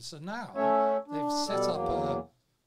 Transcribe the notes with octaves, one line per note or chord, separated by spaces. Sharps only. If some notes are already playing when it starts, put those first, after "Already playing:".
A3 C#4 C#5 E5
D4
B2 G3 A4 D5
E2 F#3 A#3